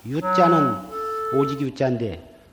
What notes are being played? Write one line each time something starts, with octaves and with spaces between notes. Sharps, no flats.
F#3
A4